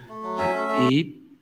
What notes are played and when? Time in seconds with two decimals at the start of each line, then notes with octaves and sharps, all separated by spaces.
0.09 A3
0.23 F#3
0.38 C#4 E5
0.54 A3
0.69 A3